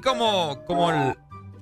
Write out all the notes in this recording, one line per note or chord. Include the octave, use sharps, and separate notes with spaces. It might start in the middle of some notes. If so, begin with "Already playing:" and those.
Already playing: F4
D#5
D#5
D4 F4 A4 C5 F5
A5
G5
A5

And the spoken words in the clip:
como, como el,